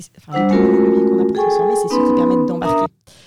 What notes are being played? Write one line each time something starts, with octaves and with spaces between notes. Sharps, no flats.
G3 D4 C5 F#5 E6
G#3 A3 C#4 F4 F#4 A#4
G#4 A4 G5 G#5 C#6
B3 C#4 D#4 B4 B5 C6
D4 A#4 E5 A#5 D#6